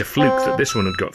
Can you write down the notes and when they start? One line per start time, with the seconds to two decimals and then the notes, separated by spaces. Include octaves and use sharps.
0.19 C4
0.69 E6